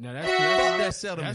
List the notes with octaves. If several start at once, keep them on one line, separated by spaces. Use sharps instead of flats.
F#4 E5